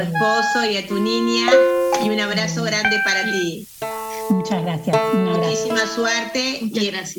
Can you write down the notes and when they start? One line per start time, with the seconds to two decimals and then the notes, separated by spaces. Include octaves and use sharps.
0.15 G#5
0.90 F4
1.48 C5 F#5
1.92 G#5
2.85 G5
3.82 A3
4.93 A3
5.70 E4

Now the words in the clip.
esposo y a tu niña y un abrazo grande para ti. Muchas gracias. Muchísima suerte